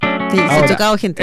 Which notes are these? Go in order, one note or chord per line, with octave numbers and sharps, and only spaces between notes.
F#3 A3 C#4 D4
C#4
F#3 A3 C#4 D4
C#4
D4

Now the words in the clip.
he Ahora, chocado gente.